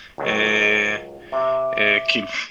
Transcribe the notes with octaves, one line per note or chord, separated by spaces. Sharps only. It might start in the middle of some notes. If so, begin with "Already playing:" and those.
C#2 D#3 F#3
C3 E5 D6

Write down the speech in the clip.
uh, uh, כאילו